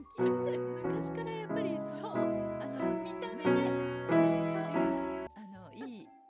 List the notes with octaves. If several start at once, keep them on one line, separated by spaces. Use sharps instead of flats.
B2 F#3 B3 F#4
E3 C#4 F#4
C#3 G#3 E4
B2 G#3 E4
F#3 E4
B2 F#3 C#4
E3 G#3 E4
F#3 C#4 E4